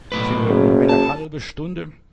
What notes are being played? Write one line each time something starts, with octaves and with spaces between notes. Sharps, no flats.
B1 A2 B4
F#1
A5